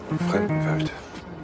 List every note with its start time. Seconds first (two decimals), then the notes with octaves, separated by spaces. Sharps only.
0.11 D#3
0.20 F3
0.34 G#3 G#4
0.49 D#3 D#4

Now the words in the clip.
fremden Welt.